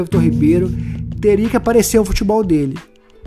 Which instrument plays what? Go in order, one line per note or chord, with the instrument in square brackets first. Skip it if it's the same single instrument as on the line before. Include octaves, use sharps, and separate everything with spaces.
[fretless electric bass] A1 D#2 A#3